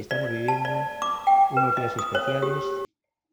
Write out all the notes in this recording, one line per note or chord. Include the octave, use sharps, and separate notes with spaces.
D5
A5
D5
D6
G5
B4
D#5
D#6
C#5
G4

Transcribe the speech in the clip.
estamos viviendo unos días especiales